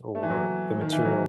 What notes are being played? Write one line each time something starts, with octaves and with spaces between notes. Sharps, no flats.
A3
E3
F#3
D#3
E3
F#3